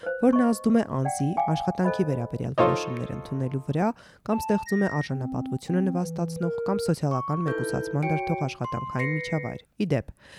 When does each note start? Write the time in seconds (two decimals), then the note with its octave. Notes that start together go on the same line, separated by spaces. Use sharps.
0.03 B4 C5
0.33 D#5 C#6
1.05 D5 F#5 G5
1.37 F5 G5 G#5 D6
1.84 A4 C5 D#5 B5
2.58 D#4 F4 A4 C5 C#5 D#5
4.32 A5
4.66 A#6
5.11 C4
5.69 C4
6.03 E3
6.42 A#4
7.11 C#6
7.47 D#4 E4 A4 B4 G6
8.03 F#4 C#5 G5 C#7 D7
8.64 C6
8.99 B4 A#6 C7 C#7